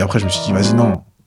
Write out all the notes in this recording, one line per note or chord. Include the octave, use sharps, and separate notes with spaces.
A#4 D5 D#5
E3
B2 G3
G#3 C4 E4 F#4 G#4 F#6
F#4 C#5 D5 G5